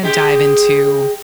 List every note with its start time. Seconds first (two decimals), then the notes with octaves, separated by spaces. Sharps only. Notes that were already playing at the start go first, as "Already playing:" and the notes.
0.03 G#3 G4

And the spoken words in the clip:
to dive into